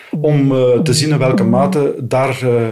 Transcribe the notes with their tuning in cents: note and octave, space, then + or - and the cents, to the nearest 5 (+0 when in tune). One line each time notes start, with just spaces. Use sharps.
D3 -5
D#3 -5
F#3 +25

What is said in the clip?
om te zien in welke mate daar